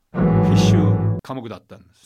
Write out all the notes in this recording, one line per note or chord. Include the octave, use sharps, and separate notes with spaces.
G#1 A2 E3 F#3